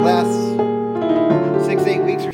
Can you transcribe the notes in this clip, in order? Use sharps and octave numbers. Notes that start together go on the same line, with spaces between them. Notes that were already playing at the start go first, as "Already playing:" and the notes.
Already playing: A#2 G3 A#3 G#4
G#4
F4
E4
D#4
E4
D3 F#3 A3 F4
G4
F#4
G4
F#4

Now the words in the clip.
last six, eight weeks or